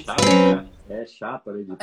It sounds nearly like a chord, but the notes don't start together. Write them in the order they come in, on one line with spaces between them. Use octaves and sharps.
B4 C4 C#4 F#3